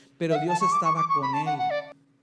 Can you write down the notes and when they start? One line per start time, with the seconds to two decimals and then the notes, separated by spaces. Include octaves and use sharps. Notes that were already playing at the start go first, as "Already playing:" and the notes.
0.30 E5
0.35 F#5
0.48 A5
0.61 C#6
0.72 D6
0.85 C#6
0.97 D6
1.09 C#6
1.22 B5
1.33 A5
1.46 F#5
1.59 F#5
1.70 D5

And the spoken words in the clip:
pero Dios estaba con él.